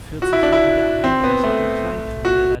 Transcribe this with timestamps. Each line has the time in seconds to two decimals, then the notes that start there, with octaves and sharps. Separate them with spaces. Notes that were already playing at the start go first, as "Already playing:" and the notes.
0.22 F#4
0.33 E4
0.43 D4
0.52 E4
1.04 C4
1.24 B3
1.44 A3
2.25 F#4